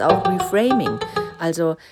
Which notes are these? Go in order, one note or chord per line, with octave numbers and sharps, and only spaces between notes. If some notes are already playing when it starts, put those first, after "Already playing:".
A#2 F#3 A3 G4
G4
F#4
G4
G#4
A4
G#4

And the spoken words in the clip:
auch Reframing, also